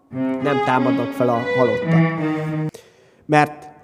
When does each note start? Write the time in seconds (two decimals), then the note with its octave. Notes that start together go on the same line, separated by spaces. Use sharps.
0.12 C3
0.43 G#4
0.79 C#4
1.35 B4
1.85 E3
2.19 D#3